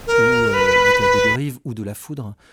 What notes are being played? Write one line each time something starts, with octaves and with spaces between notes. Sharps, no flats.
A#4
B4
B4